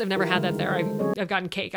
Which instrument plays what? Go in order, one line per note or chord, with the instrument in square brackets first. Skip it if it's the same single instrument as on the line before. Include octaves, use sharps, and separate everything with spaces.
[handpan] D#3 E4 F4 G4 A#4 B4
D3 G3 G#3
D#3
A4 C5
G3 G#3
F#3 C4 C#4 G#4 C#5 D#5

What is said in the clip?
I've never had that there. I've I've gotten cake.